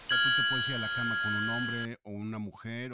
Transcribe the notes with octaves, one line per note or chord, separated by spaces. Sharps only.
F6 G#6 F#7